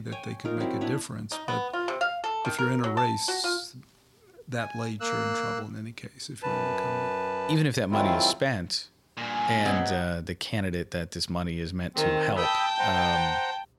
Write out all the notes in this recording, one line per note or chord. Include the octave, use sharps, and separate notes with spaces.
C#5 G5 G#5
D#4 F4 A#4
F#3 C4 E4
B3 D4 E4 C#5
D#4
B3
F4
C3
F5
A4
D#3
A#4
F#3
A5
F#4
F4
G#5
A#3 E6 F#6
F#2 B4 A5
D#3 F#3 G#3 C4 E4 F4
G2 A#2 D5 G#5
F#3 G#3 B3 C4 D#5 F#5
D#3 C4
G5 A5 B5 D#6 E6
C5 F#5 A#5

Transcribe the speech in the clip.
that they could make a difference, but if you're in a race that late, you're in trouble in any case if you're an incumbent. Even if that money is spent and uh, the candidate that this money is meant to help um,